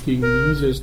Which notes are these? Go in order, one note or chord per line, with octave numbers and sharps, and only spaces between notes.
A#4